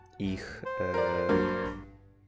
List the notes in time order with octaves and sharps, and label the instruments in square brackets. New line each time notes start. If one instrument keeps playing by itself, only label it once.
[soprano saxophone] C5
[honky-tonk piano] A#4 D5
G2 F#3 A#3